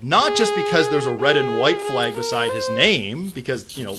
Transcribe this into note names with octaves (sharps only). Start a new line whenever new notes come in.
G#4
G#4
G#4
A#4
C5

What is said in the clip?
Not just because there's a red and white flag beside his name, because, you know,